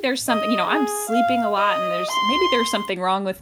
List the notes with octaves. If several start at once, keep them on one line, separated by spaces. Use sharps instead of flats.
D#5
G#4
F5
D#5
C6